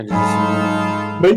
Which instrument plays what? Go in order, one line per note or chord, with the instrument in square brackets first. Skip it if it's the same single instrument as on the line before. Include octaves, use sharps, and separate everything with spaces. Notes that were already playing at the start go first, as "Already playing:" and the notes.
[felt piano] G#2 G#5 B5 [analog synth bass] F#3 [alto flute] D#4 [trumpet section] F4 A4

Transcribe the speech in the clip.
ele diz assim: um... No meio